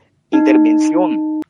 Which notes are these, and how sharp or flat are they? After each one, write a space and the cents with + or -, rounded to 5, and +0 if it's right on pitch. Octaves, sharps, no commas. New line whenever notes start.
D#4 -10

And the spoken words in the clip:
intervención